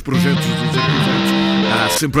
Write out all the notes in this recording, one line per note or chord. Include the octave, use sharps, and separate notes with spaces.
F3
D#3
G4 C6
D2
G3 E4
A4 C5